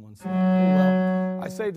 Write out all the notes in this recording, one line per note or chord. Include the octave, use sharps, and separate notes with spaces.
F#3